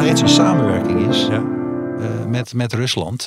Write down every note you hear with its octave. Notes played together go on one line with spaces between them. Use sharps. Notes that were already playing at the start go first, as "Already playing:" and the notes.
Already playing: C3 E3
A3
D4
A3
C4
A2
F3
A3
C4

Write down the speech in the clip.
steeds een samenwerking is Ja. met, met Rusland.